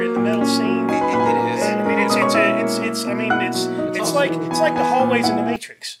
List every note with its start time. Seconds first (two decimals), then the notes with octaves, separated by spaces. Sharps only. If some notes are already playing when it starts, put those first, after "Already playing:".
Already playing: F#3 A#3
0.16 A#2
0.41 C#4
0.65 F#3
0.89 D#4 G#5
1.01 B4 B5
1.13 A#2 B4 B5
1.20 G#5
1.25 A#4 A#5
1.38 A#2
1.61 G#3
1.86 C#4 A#4 A#5
1.98 B4 B5
2.10 B2 D#5 D#6
2.22 C#5 C#6
2.34 E4 E5 E6
2.58 A#3
2.82 A#3
3.07 B2
3.30 E4 F#5 F#6
3.55 F#3
3.78 D#4
4.03 E3
4.27 E3
4.51 B3 G#5
4.76 B3 G#5
5.00 A#2
5.24 E4 F#5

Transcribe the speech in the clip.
in the metal scene. It, it- it is. I mean, it's know. it's a it's it's. I mean, it's It's it's, like it's like the hallways in the Matrix.